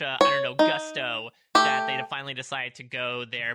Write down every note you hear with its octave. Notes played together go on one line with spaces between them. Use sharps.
C#5
D#4
A3 G4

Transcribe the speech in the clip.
Uh, I don't know gusto that they finally decided to go there.